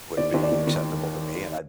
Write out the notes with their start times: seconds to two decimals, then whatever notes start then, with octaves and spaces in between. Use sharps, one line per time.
0.17 D#2 D5
0.34 D#2
0.43 D5
0.52 D#3
0.67 D#3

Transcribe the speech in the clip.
would be acceptable to me, and I'd